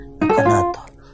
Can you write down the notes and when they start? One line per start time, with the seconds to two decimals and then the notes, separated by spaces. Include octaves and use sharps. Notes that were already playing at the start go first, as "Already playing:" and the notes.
0.21 D#4
0.29 A4
0.37 C#4
0.45 F4